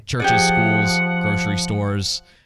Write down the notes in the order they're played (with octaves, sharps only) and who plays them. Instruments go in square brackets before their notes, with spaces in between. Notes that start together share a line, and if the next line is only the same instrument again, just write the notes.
[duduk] F3 [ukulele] G4 G#4 D5 [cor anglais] F#5